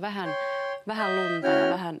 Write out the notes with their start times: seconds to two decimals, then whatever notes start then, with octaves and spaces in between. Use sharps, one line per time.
0.24 C#5 G5 C6
0.98 D#5 E5 G6
1.43 C#4 E4 F#4 C#5 G5 F6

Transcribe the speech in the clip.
vähän vähän lunta ja vähän